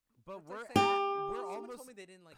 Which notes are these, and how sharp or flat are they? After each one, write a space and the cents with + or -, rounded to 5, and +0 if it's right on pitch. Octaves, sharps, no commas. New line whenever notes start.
G4 +25